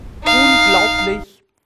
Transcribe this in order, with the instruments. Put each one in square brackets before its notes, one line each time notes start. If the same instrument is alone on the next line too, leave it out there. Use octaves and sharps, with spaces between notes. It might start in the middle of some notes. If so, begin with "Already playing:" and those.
[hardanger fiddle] D#4 F5